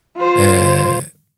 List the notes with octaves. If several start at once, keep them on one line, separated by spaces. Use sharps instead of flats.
F4 C5